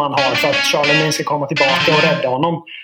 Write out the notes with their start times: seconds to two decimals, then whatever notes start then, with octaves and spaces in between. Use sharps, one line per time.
0.18 C#4
0.35 D4
0.53 C#4
0.84 D4
0.88 C#4
1.57 D4
1.69 F3
1.81 D3
1.93 F3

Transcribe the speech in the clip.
han har för att Charlemagne ska komma tillbaka och rädda honom.